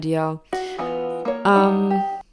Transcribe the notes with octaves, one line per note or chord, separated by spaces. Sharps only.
F#4
E3 B3 F4
A#3 C#5
F#3 D4 D#4
G4